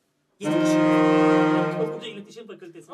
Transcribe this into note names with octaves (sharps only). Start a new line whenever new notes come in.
D#3 F3